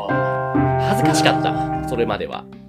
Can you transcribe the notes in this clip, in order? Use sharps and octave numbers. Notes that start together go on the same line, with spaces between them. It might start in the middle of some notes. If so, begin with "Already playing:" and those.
C3 C5 F5
C3
D#3